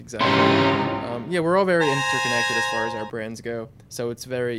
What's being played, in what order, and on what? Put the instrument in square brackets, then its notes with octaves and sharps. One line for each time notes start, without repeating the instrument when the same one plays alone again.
[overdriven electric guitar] C#2 C3 [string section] G#2 E3 D#4 [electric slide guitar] C#4 G4 [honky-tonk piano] C6
[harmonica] C5 G#5 A#5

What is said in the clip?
Exactly. Um, yeah, we're all very interconnected as far as our brands go, so it's very